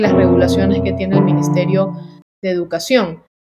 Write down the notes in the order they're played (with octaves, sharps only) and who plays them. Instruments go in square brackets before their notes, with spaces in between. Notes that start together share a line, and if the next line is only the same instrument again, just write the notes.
[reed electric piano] F2 B2 C4 C#4 A#4 E5
D3 F3 B5